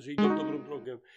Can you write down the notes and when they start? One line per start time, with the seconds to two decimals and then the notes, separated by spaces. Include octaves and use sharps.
0.18 G#3
0.24 F#4
0.30 D#4